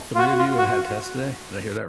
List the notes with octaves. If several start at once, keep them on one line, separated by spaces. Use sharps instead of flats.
F4
F#4
F4
F#4